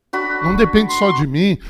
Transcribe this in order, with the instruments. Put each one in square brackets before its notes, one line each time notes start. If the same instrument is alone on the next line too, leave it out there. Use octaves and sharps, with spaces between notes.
[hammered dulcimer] D4 F#4 B5
[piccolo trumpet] C6